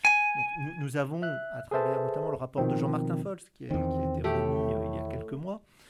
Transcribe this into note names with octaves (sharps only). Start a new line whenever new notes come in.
G#5
E5 F#6
G#4 A4 B4 C5 E5 A5
B2 D#3 F3 C4
E2 D#3 C4
A2 A3 G4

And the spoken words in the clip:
Donc nous, avons, à travers notamment le rapport de Jean-Martin a, qui a, été remis il y a quelques mois,